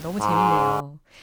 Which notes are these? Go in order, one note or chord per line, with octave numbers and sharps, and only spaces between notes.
G#2